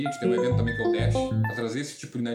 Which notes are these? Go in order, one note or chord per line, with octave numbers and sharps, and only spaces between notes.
F5
F#3
B4
G#1
A6
F4
A1
C4
A2
A5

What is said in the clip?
A gente tem um evento também que é o Dash, para trazer esse tipo né,